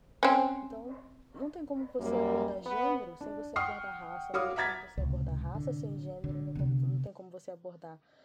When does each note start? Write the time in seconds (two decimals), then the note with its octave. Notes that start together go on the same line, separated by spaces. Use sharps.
0.23 C4 C#4
2.00 F#2 G3 A#3
2.66 B3
3.21 D4
3.56 F#5 G5 C#6 D#6 F6 C7
4.34 F#4 C#5 F5 D6 D#6 F6
4.56 E5 F#5 A#5 G#6 A6 B6
4.97 C#2 A2 C3
5.55 D3
6.24 B2 D3 G#3
6.55 C3 B3